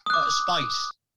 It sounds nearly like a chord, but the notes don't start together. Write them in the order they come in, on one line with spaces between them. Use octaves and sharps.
D#6 F#6 D6